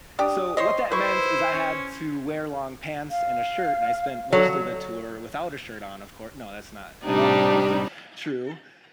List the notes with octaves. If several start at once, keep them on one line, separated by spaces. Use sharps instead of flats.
D4 G4 D#6
C5 C#5 D#5 C6
E4 B4 C5 C#6
C#4
F5
F#3 A4
A2 C3 G3 D4 D#4